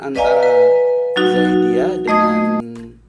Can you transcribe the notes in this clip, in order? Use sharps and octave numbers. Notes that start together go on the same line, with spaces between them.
B4 D5 D#5 F5 G#5 A#5
B4
F#3 D#4 F#4
A3 D#5 D#6 G#6